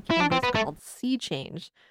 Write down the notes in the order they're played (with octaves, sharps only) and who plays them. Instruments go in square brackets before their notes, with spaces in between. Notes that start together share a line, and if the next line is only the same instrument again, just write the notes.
[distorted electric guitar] E4
D4
C4
B3
A3